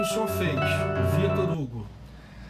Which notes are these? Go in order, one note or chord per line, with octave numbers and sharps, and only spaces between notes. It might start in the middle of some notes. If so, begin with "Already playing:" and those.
Already playing: E5
G3
F#2
D3
F#2 E5 F#5
G3
F#2
D3
G3 E5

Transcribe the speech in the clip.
o senhor fez, o Vitor Hugo.